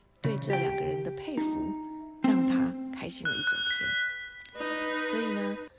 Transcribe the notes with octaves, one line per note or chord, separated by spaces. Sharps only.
C#3
G4 G5
D#4
C4
F#6
F#6
B6
D#4 B4